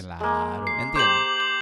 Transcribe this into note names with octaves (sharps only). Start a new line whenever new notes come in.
G#3 A#3
C7
G4 C5 D6 G6 F#7
F#7